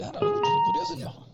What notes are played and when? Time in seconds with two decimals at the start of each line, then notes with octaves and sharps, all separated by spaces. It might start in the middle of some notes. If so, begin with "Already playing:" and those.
0.22 G#4
0.43 A#5